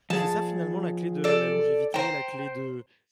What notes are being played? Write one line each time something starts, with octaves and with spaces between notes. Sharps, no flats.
F3 G#4 A5
A4 D5
C5 G5 A#5